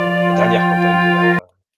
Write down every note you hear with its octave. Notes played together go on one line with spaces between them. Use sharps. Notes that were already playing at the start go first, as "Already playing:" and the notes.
Already playing: F3 F4 D5
G5
F4
A#4